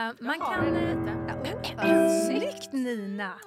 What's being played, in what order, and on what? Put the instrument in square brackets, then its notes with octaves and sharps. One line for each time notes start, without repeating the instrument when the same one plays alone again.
[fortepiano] C#6
[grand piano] E1 A1
[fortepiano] G3 E4 [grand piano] G6 D#7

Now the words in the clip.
man har kan, redan eh, lite. Ja, oh, vad snyggt. Snyggt Nina!